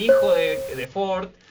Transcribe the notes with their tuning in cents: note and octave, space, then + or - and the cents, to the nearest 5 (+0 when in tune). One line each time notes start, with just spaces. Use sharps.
C5 +45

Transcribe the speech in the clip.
hijo de, de Ford.